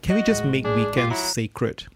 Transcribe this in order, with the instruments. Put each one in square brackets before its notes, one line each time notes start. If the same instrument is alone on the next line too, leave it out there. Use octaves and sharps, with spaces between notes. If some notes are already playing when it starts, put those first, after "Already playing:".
[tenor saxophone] F#4 [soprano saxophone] D#5
[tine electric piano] A#1 A2 G#3
[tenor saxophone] D4 [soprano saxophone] G#4
[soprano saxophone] F4 [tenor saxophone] G4
[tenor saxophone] F#3 [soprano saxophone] E4 [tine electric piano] A#5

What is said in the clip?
Can we just make weekends sacred?